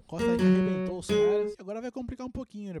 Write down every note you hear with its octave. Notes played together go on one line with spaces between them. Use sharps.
A#3
F#3
G#3